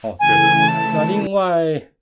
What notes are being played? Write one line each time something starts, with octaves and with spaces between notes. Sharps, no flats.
C#3 E3 A3 E4 G#5
A5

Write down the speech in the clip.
哦，对，那另外，